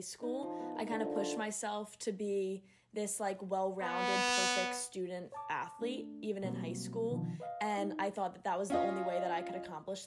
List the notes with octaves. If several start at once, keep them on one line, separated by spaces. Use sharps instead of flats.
D#4
F3
B3
A#4
D3
F3
F4
B3
C#5 A5 D6
A3 D4
B2 F#3 G3 A#3 C4 F#4
B2 D3 D#3 F3
B4 D#5 F5
D#4 E4
C#4 F4 D#5